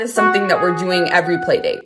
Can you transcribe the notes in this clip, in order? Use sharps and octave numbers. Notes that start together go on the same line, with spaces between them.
F#4
G#4
F#5
F#5